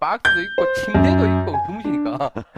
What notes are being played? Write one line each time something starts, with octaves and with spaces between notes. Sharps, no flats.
G6
C5
F#2
G#5
D4